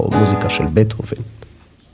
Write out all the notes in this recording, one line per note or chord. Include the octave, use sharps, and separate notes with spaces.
G#3 B3 D4 G#4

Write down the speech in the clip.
או מוזיקה של בטהובן.